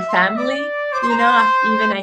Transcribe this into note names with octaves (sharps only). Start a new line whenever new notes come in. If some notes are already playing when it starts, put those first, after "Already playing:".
Already playing: E5
C6
D5 D6
C5 D6
C6
A#5
C6